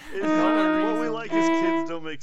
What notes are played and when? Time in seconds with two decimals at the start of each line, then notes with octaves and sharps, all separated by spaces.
0.23 D#4
1.31 E4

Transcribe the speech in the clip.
It's Not not a what we like as dude. kids don't make